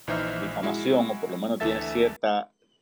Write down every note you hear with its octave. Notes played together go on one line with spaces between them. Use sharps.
A#1 E3 D#4 C5 E5 F6
G#3 E4 F#4
D2 E3 A4 E5 A6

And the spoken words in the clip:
difamación, o por lo menos tiene cierta